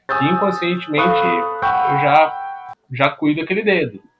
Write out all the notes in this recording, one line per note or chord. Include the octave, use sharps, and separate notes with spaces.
G#5 D#6 E6 G6 A6
A4 F5 B5 C#6 D#6 F#6
F#5 G5 B5 C#6 E6 G6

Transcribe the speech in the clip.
que inconscientemente eu já, já cuido aquele dedo,